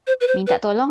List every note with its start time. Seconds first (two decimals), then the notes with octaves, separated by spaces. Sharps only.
0.07 C5
0.21 B4
0.27 C5
0.47 B4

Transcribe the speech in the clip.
minta tolong